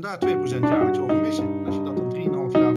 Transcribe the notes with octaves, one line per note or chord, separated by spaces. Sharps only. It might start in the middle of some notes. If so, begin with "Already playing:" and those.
G2 F#4
G2
D4
D#4
G2 F#4
G2 D#4
G2
G2
F#3
F#3
F#3 D#4